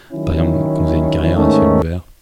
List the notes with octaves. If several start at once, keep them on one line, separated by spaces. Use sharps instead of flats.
D#3 F#3 C#4 E4
G#2 D#3 A3 C#4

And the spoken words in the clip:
par exemple, quand vous avez une carrière à ciel ouvert.